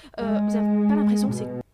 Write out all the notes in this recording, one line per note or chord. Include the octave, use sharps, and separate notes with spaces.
G#3
B2